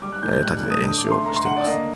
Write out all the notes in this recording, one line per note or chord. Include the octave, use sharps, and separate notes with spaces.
G3 D6
F#6
A2 G6
G6
G3 F#6
F#6
A2
D#6
D3 D#6
D6
A3
C6
A3 A#5
C6
D3 F#5
D5
A#3 D#5